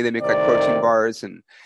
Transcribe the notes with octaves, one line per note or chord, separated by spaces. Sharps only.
A2 C3 D#3 D5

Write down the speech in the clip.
They make like protein bars and